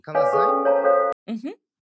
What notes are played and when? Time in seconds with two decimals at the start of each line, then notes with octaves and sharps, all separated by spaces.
0.15 B4 C#5 D5 F5 G#5 D6
0.33 G#4 A4 B4 C#6
0.48 C#4
0.64 A#4 C5 C#5 F5 A5 A#5
0.84 F#4 A4 C5 C#5 F5